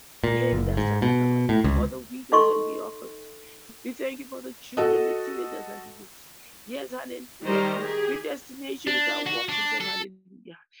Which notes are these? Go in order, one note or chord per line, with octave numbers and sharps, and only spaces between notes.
A#2
F#1
G#2
B2
A2
C#2
D#4 A4 D#5 C6 C#6
F#4 A4 D#5
D#3 G3 C5 A#5
G4 G#4
D4
F#4
D4
A4